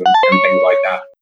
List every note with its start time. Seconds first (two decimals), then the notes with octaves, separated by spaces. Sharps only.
0.06 F#5
0.14 A5
0.23 C5
0.32 C#5